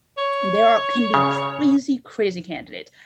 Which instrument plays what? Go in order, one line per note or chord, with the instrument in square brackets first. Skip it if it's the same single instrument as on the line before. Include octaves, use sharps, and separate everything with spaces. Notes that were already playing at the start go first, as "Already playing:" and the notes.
[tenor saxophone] C#5
[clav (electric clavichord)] C#3